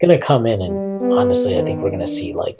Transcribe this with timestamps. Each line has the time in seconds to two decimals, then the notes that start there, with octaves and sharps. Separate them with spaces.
0.67 G3
1.00 B3
1.53 D#3
1.85 D4